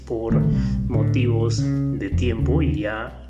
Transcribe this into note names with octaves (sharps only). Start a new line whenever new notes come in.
A1 D3 D#3 A3
A#1 C3 G3
A2 D3
C#3
F1 F2 F3
D#2 C#3